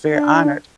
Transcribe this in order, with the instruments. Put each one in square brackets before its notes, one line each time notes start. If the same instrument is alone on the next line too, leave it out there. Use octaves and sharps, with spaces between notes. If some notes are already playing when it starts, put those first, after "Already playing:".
[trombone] D4